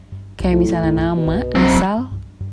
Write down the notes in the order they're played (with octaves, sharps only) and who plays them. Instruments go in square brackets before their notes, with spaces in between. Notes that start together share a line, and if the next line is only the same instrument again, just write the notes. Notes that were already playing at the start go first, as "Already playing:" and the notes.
[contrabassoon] A2
B2
[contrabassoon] F#1 [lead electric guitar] F#3 C4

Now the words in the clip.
Kayak misalnya nama, asal,